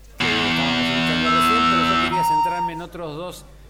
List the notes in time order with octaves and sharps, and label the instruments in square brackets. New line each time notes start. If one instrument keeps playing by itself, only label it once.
[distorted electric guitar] E2
[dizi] E6
A#5